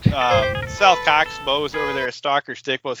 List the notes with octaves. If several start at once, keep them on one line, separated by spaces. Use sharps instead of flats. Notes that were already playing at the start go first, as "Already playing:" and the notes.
A4
G#4 C5
G4
G#4
A#4
A4
B4
A4
G#4 B4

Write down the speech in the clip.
um, Scott Cox bows over there at Stalker Stick Bows.